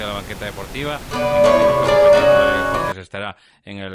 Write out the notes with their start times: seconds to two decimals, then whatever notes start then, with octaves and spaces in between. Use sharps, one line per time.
1.11 D3 B3 D5
1.44 A2 F3 E4 C#5
1.62 C3
1.84 G#4 A#4 C#5 D5
2.13 C#4 D#4 F#4
2.74 E3